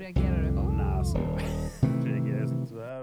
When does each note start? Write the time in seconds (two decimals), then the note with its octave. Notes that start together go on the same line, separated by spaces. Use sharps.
0.16 C2 F2 D3
1.14 D#1
1.82 C3 D#3 E3 A3